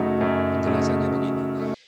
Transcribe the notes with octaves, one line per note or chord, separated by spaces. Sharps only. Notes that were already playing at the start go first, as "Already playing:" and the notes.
Already playing: F#2 C#3 F#3 A3 D#4
F#2
C#3 F#3 A3 D#4
F#2
A3 D#4